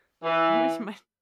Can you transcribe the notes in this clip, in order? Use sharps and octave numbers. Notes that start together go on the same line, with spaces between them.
E3